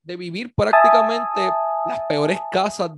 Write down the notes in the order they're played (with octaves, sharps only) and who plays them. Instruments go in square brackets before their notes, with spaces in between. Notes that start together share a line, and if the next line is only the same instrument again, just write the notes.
[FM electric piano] E5 G#5 A5 D#6